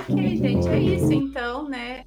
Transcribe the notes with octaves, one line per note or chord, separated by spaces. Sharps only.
C3 G3 D4
D2
C3 G3 D4
F2
C3 D#3 A3 D#4
F2
C3 D#3 A3 D#4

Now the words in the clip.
ok, gente. É isso, então, né?